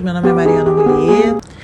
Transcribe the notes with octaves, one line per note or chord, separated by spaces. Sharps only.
B3 G4
D#4 G#4
G4
G#4
B3 G4
A#3 G#4